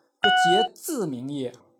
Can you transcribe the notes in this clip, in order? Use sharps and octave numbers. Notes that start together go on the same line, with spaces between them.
F#5